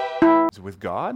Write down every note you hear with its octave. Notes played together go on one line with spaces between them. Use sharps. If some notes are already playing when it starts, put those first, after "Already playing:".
Already playing: G4 B4 E5 G5
E4